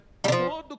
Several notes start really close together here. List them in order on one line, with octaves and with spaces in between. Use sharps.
G3 D3 F3